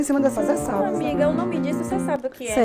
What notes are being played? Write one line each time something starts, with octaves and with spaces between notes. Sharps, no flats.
A#2
A3 D4 F4
D3
A3 D4
D3
F3 C4
A#2
F3 C4
A#2
F3 C4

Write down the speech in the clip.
em cima dessas ressalvas. né? amiga, o nome disso você sabe o que é, Sei.